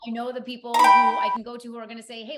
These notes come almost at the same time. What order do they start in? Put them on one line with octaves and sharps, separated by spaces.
A#5 B5 G5